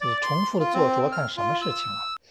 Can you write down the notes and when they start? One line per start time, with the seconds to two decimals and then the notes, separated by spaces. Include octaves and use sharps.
0.01 D5
0.23 C6
0.60 F4
0.74 C4
1.12 F6
1.37 F4
1.62 E6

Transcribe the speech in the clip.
重复的做主要看什么事情了。